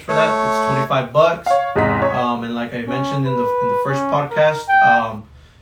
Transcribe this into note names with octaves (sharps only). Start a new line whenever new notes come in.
A3 C#5
C#5 F5
E2 G#2 C3 D#5 A#5 B6
C#5
C#4
B4
C#4
A#4
G5